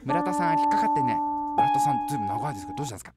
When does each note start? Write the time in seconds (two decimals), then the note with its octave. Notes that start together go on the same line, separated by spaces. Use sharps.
0.09 D4
1.58 G#5